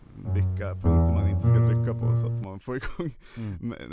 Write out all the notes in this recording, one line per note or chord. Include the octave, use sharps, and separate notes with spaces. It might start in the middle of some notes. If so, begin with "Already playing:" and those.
F#2
E2
F#2
A#2
A#2